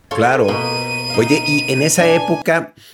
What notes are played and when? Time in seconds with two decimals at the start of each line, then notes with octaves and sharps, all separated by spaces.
0.11 F4 A4 C#5
0.48 B2 A#3 D#7
1.10 D#4 F5
1.99 D4 G#5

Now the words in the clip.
Claro. Oye, y en esa época,